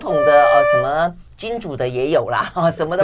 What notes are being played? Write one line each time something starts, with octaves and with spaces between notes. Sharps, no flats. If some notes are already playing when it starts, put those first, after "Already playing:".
D5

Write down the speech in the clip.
统的呃什么金主的也有啦，啊 什么的。